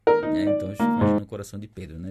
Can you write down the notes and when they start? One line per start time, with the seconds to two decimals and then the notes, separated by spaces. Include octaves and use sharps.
0.07 A#4
0.23 D#4
0.47 D5
0.79 A#3
1.01 G#2